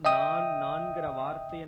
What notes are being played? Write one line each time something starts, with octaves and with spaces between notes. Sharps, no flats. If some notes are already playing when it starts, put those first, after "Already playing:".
D#5 E5 G5 D#6